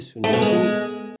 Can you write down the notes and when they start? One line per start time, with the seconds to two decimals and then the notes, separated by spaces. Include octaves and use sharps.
0.24 A3
0.33 B2
0.42 G#3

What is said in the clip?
sünnetin